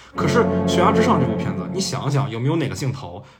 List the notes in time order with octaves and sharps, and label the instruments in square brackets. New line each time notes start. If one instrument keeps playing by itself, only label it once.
[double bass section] F#1 F3 F#3 A3 C#4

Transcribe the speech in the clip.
可是《悬崖之上》这部片子，你想想有没有哪个镜头？